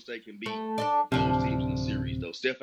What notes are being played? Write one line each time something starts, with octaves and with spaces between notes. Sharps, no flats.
A3
D4 A4 D5
D1 C3 F3 D4